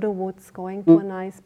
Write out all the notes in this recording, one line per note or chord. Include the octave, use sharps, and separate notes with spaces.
E3